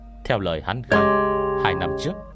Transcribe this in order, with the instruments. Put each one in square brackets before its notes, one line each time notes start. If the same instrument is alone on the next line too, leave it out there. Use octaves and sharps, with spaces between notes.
[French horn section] C#3 G4 [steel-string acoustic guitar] G#3 [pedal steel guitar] C#5 C6 D6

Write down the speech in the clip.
Theo lời hắn khai, Hai năm trước,